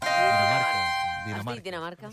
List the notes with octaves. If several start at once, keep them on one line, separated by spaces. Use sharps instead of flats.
D#5 F5 G5 C6